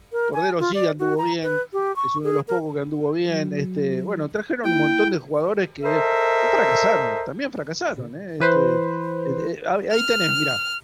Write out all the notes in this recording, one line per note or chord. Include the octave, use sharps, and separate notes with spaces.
A#4
G#5
F4
D5
F#4
A#5
B4
G4
C#6
G#4
A#4
F#3
A#3 E4 G5
A4 A#4 C5 D#5 E5
E3 B4 C5
F6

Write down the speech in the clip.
Cordero sí anduvo bien. Es uno de los pocos que anduvo bien. Este, bueno, trajeron un montón de jugadores que, que fracasaron. También fracasaron. ¿eh? Este, eh, eh, ahí ahí tenés, mira,